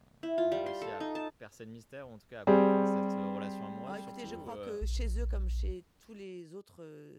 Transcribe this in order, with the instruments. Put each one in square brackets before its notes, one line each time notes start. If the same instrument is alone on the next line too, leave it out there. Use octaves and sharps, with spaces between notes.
[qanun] E4
F4
G3
C6
A4
D#4
A5
[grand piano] G3 C4 G#4
[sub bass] A#1